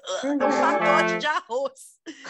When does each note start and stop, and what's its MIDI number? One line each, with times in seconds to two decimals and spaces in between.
0.41 0.77 57
0.41 0.77 67
0.41 0.77 69
0.41 1.02 74
0.41 1.02 80
0.80 1.16 53
0.80 1.16 57